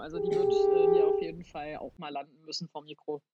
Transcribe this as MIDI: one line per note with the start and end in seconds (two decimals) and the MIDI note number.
0.16 1.34 67
0.16 1.34 68